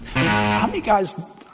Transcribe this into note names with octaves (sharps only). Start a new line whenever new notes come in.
C3
E3
G#2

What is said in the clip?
How many guys,